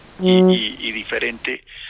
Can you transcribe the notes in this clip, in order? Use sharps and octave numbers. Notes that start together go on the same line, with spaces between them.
F#3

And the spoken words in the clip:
y, y, y diferente